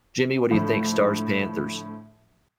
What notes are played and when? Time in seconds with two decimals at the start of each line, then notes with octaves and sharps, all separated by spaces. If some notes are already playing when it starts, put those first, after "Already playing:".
0.51 A2 D3 F3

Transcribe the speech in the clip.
Jimmy, what do you think? Stars, Panthers.